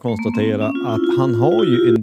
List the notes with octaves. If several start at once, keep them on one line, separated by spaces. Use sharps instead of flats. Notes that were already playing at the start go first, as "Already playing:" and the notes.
A3
A#3
C4
C#4
F4
E4
F4
F4
E4 F#4
F4 G4